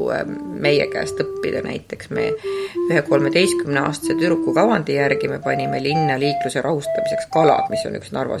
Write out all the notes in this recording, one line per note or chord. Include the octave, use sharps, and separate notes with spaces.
D4
F4
G4
A4
G4
F4
E4
F4
D4
E4
A4
F5
G5
F5
E5
G5
E5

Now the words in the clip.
äh, meie käest õppida, näiteks me ühe kolmeteistkümneaastase tüdruku kavandi järgi me panime linna liikluse rahustamiseks kalad, mis on üks Narva